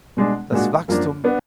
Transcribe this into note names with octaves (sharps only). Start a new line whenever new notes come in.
B2 G#3 D4
A#2 G#3 D4 F#4
F#2 F3 A#3 D4
B3 D4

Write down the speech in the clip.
Das Wachstum